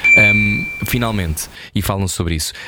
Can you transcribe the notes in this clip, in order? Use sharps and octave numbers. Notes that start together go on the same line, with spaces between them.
D7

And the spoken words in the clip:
Ahm, finalmente, e falam sobre isso.